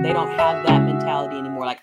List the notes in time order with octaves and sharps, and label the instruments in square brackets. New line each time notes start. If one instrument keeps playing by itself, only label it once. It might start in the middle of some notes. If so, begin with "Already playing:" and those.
Already playing: [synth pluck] C#3 E3 C4 [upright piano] F#4
[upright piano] G#4
E5
[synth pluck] C#3 G#3 C#4 E4